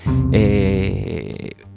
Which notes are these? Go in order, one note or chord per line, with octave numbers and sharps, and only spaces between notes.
B1 E2 C3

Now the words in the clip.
eh,